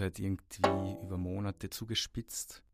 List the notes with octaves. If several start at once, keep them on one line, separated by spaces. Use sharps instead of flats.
E3 G3 C#4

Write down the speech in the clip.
halt irgendwie über Monate zugespitzt